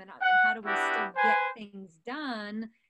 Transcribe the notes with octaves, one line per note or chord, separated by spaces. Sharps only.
F#5
B3 D4 E4 F#4 G4
B4 C5 G#5